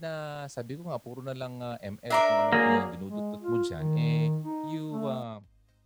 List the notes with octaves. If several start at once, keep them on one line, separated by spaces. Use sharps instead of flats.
D4 A#4 D5 E5
F#3 A#3 G#4
G#3
F4
D#3
D#4
A3